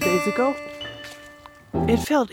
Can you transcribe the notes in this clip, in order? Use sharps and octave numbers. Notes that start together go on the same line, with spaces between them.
D4
A6 F#7
E1 E2 G4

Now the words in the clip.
days ago. It felt